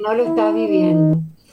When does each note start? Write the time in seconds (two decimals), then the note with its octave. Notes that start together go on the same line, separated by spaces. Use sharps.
0.20 E4
0.66 D#4